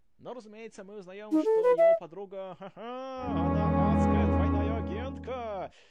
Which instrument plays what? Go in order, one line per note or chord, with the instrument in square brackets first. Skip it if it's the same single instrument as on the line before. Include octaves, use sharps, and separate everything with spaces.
[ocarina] D#4
A4
B4
E5
[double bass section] E2 D#3 E3 G#3 C#4